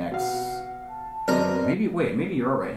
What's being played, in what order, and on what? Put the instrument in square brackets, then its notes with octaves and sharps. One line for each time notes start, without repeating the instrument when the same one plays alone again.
[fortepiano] B2 F5 [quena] F#5
[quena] A5
[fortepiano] F#2 B3 C4 [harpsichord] A#4 [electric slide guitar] D5 D#5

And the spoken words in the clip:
X. Maybe, wait, maybe you're right.